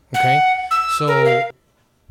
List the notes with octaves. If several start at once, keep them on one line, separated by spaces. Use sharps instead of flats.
F#5
E6
A#4
F5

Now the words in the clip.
Okay, so